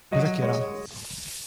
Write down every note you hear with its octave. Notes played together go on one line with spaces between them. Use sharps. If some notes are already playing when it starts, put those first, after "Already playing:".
F#3 D#5
G#3 C#5